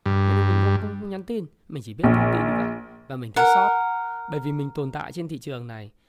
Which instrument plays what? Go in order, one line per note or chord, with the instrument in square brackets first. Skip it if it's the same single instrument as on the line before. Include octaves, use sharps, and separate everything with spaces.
[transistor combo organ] G2
[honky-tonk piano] A#1
[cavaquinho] A#4 F#5